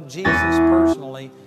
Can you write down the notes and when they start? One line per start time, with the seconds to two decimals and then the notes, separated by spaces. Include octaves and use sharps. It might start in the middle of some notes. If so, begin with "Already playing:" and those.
0.25 E2 C#4 G#5 A6 A#6